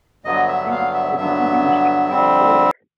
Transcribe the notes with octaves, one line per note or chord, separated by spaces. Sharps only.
G2 D3 F#3 B3 D#5
E5
F5
E5
G2 D3 F#3 B3 E5
F2 D3 G3 C4